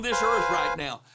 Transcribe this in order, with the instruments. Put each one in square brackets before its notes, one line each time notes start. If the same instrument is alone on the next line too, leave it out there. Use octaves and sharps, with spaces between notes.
[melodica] B4 C5 F5 G#5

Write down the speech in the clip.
this earth right now